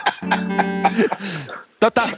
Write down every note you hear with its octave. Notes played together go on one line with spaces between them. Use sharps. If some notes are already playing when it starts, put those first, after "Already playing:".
F#2 A3 D4
G3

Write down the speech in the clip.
Tota,